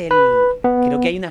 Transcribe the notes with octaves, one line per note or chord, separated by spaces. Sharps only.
B4
B3